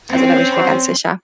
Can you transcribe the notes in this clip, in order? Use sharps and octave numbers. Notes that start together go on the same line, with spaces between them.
C4 C#4